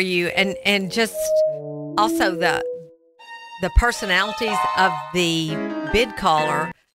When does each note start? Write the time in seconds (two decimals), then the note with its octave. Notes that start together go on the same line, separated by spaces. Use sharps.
0.24 C5
0.76 F#2
1.13 D#5
1.47 D3
1.91 E4
2.33 B4
3.20 A#5
3.94 D#5 A5 E6
4.48 F#5 A#5 C6
5.48 G#3 C#4 E4
5.70 D#4
5.87 G4 A5 G6
6.38 F3 B3 A#5 A6 B6 E7